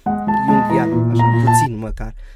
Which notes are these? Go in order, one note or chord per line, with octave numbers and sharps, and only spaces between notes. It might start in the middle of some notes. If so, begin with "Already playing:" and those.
G#3 F#5
G#3 A5
G#3 A5
E3 A#5
A#2
A#2
A#5
A#2
A5